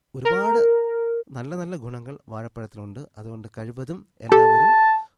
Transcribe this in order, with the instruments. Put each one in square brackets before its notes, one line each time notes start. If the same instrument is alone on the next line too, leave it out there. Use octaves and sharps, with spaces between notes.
[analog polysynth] A#4
[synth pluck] G4 A4 [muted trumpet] A5